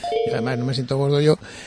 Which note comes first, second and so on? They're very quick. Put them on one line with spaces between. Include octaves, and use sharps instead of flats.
F5 D5 A4 A#4